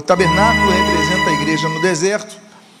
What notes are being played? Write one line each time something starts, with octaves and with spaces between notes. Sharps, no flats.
D#2 D#3 G#3 B5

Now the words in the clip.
tabernáculo representa a igreja no deserto,